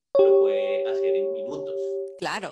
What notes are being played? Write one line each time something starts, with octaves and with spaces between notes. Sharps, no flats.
G4 C#5